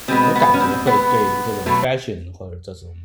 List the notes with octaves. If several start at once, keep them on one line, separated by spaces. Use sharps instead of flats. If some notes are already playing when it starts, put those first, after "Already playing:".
B2 G#3 B3 C4
B3
C#4
C4
B3
B2 F#3 A3